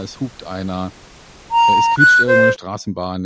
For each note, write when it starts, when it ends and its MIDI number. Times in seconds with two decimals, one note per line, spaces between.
1.52 1.95 82
1.98 2.23 90
2.27 2.50 72